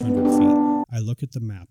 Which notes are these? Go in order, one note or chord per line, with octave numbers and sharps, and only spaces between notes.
B3
D4
G4
D4